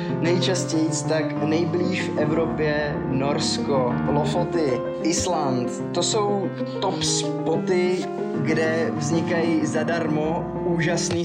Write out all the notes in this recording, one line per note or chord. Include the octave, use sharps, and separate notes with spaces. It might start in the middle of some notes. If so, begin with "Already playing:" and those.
Already playing: F3 G#3
C3
C3
C4
D4
D3
D3
D3
D4
G#2
D4
G#2
C4
F3
A#2
C2
D#2
D3
D#2
F3
A#3
G#2
A#3
A#3
D3
D#2
D3
G#3
F4
C4
C5
C5
G3
C4
F4
G3
C4
C3
F4
C3
C4
C4
C4
A#4
D#3
G#4
D4
G#4
G3
G3
G3
F4
G#3
A#2
A#2
A#2
G#2
G#2
F3
G#2
C4
A#2
A#2
A#2
F3
C2
F3
F3
D#3
G3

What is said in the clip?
nejčastěji, tak nejblíž v Evropě Norsko, Lofoty, Island. To jsou top spoty, kde vznikají zadarmo úžasné